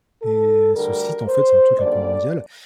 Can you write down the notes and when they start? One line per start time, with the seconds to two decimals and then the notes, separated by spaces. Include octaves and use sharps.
0.22 A4
0.74 D2 D3 G3 A#4
1.28 C5
1.79 F#2 D3 G3 A#3 D5